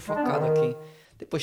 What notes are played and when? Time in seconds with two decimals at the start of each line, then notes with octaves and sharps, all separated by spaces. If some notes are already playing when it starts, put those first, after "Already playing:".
0.08 G#3
0.16 D4
0.24 B3
0.31 D3
0.39 D#3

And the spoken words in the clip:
focado aqui. Depois